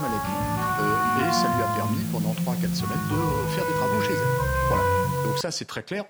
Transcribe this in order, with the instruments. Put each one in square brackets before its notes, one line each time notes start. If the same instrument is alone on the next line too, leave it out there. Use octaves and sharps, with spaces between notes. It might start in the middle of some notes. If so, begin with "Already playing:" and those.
Already playing: [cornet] C#4
[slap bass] G#1
[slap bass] G2 [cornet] D4
[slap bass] A1
[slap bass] G2 [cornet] F#4
[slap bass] D#3
G#2
A#3
[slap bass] A#3 [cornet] F4
[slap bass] F#3
G#2
A3
A3
E3
F3
F3
F3
D2
[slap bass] G#2 [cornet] F#4
[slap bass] D#3
[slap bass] G#1 [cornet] B4
[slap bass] G#1
[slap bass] D#3 [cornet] B4
[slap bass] D#3
G#2
G#2
D#3
C3
[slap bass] C2 [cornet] C5
[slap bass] D#3
[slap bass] F#2 [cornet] B4
[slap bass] F#3
[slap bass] C#3 [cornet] B4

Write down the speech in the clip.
maladie euh, et ça lui a permis pendant 3 quatre semaines de faire des travaux chez elle. Voilà. Donc ça, c'est très clair.